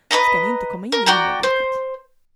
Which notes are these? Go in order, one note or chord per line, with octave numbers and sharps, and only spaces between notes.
B4 C#5 D#5 A#5
A#4
F#4 D5 G5 A#5
C5